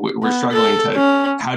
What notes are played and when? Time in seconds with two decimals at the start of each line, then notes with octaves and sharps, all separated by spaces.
0.23 B3
0.51 A4
0.95 C#4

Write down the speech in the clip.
we're struggling to how